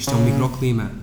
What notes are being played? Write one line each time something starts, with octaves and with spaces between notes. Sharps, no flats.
C#3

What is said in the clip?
Isto é um microclima.